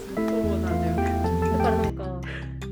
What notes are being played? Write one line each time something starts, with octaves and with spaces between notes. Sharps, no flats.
A3 E4 E5
E2
E3 F4 F5
E2 G4 G5
F3 A4 A5
A4 A5
A3
G4 G5